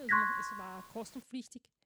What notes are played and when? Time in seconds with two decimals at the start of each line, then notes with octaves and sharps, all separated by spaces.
0.09 C6 C#6 F#6 G#6 A#6 B6